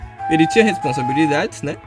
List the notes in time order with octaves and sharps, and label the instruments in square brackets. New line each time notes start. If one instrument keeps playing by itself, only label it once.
[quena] G5
G#5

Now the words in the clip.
ele tinha responsabilidades, né?